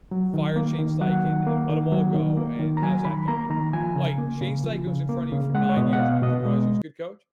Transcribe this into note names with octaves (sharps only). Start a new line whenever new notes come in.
F#3
D#3
A#3
D#3
F#3 F#5
D#3
A#3
D#3
F#3
D#3
A#3
D#3
A#5
F#3 G#5
D#3 B5
A#3 A#5
D#3 A#5
F3 G#5
C#3
A#3
C#3
F3
C#3
A#3
C#3
G#3 F#5
C#5
B2 D#5
F#5
B3 F5
B2 D#5
G#3